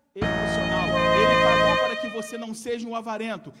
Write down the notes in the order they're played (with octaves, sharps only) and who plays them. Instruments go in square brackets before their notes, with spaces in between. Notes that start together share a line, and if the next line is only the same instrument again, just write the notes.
[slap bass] A1 F#2 [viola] D#5
[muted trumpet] C5